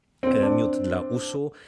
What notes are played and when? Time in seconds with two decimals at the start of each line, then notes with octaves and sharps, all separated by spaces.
0.23 C4
0.33 C4
0.43 D4